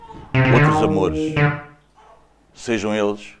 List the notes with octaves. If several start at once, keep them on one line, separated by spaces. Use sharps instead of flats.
C3
C3
D3
D#3
D3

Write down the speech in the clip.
outros amores, sejam eles